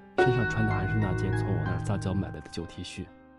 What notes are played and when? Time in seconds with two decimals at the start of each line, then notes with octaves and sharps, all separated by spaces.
0.18 A1 D#3 F#4